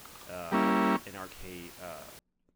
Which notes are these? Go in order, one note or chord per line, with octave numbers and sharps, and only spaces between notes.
G3 A#3 C#4 E4